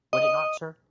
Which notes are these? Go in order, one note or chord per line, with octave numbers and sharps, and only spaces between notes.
D#5